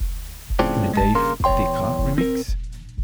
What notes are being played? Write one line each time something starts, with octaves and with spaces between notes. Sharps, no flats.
A2 C#3 F3 C4 D4
G#3 A5
G2 C#3 A#3 A#4 C6
E2 C#5 G5 C6
C4 A#4